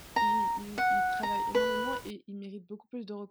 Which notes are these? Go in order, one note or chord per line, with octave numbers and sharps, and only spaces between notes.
A#5
F#5
A#5
B4